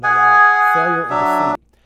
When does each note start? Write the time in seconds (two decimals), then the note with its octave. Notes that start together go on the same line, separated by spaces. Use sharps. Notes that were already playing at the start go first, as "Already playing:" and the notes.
0.04 G#4 F#5 G#5
1.10 F#3 D4 E5